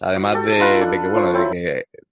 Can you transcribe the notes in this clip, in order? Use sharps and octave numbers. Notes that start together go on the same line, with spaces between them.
F#4
F#4 G4 A4
D#4 F4 B4 F#5
D4 A4
F3 C6 C#6 E6
F#3 C4 E4